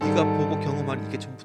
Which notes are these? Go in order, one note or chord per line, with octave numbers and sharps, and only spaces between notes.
G#2 D#3 G3 A4